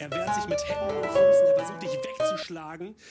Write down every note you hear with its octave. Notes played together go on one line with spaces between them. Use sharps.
E5
G#3
D5
D4
D3
E4
C#5
E3
C5
D#4